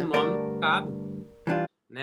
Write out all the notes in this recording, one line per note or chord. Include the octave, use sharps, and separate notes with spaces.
G2 D3 A3 D4 A#4 D5
E3 G3 D4 F4